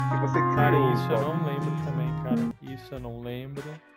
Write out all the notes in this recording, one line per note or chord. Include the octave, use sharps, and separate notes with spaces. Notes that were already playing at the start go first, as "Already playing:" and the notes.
Already playing: C3 C#4
D#4
C4
F4
C3 G#4
F3
D#3
D#3
D#3
A#3